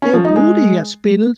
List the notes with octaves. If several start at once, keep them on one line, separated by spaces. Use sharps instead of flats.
C#4
F3
D#4
G#3